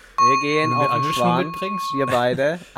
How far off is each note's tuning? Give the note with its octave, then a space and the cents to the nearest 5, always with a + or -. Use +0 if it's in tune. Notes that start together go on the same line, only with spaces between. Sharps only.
C#6 -20